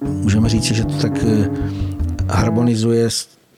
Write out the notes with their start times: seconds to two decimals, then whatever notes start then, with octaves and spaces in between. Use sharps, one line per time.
0.01 C#3
0.05 F#2 D3
0.44 A#2 E3
0.57 B2
0.82 G2 D3
0.93 G2
1.02 D3
1.12 C#3
1.22 G2 D3
1.61 G2
1.80 F#2
1.99 E2
2.19 F#2
2.39 G2 E3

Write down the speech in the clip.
můžeme říct, že to tak eh, harmonizuje s